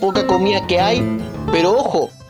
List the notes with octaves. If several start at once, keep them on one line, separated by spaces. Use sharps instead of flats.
C4
A#5
G#2
F2
F3
A2
E2
D2
A4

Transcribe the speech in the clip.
poca comida que hay, pero ojo,